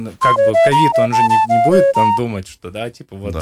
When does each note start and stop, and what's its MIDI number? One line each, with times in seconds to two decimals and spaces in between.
0.22 0.37 84
0.37 0.49 73
0.54 0.67 76
0.72 0.91 82
0.93 1.05 76
1.12 1.26 81
1.30 1.44 81
1.49 1.68 77
1.71 1.90 73
1.95 2.16 82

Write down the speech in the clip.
как бы ковид, он же не, не будет там думать, что, да, типа, вот Да.